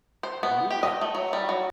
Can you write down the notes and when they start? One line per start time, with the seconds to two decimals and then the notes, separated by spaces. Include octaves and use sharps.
0.23 C5
0.43 B3
0.71 G4
0.83 D#5
1.01 A3
1.15 F#3
1.33 G3
1.49 F#3